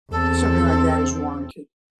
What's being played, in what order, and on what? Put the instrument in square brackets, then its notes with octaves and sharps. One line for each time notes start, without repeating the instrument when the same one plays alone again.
[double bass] E2 C4 [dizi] A4